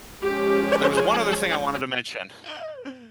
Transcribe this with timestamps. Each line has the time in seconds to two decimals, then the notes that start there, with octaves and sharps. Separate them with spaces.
0.22 F3 G#3 C#4 G4
0.93 G#4